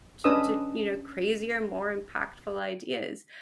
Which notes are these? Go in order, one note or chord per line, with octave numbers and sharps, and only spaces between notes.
C#4 D4 B4 D#5 D#6 E6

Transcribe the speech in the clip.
to, to you know crazier more impactful ideas